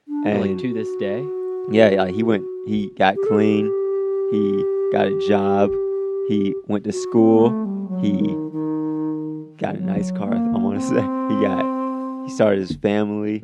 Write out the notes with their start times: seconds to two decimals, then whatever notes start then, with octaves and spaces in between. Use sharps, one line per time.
0.08 D4
0.24 D#4
0.32 F#4
3.16 G4
3.26 A4
3.37 G4
6.93 F#4
7.17 C4
7.35 A#3
7.41 A3
7.65 G3
7.88 F#3
8.20 D#3
8.51 D#3
9.68 D#3
9.77 F#3
10.24 A#3
10.72 C4